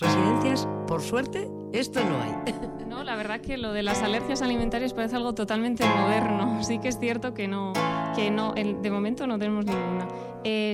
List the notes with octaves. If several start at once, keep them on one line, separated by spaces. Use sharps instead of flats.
G#2 D#3 F#3 A#3
F#2 D3 F3 A3 C#4
B2 G3 B3
A2 F3 G#3
E3 A3 C#4 F4
B2 F#3 A#3